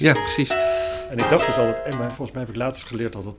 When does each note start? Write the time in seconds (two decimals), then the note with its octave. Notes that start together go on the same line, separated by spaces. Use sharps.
0.15 G#4 A#4
0.50 F#4 E5
1.19 F2 D#3 G3 G#4 C5 G5
1.39 G#4 A#4 C5 D#5 E5
1.92 C3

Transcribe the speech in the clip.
Ja, precies. En ik dacht dus altijd, en maar volgens mij heb ik laatst geleerd dat het